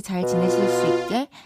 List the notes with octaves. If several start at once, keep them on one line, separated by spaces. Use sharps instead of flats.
B2 F4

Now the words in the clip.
잘 지내실 수 있게